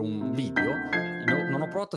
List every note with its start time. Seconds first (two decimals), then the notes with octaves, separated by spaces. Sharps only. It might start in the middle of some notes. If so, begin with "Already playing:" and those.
Already playing: D#3
0.21 C3
0.56 D2 G6 B6
0.93 F3 G#6 C7
1.28 F3 G6 B6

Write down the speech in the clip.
un video, no, non ho provato